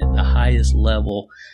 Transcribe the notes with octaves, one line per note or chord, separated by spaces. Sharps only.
C2